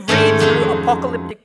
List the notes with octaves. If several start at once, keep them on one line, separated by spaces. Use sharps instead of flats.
G#2 D#3 A3 C#4
F2 F#3 G#3 D#4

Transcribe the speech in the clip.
read through apocalyptic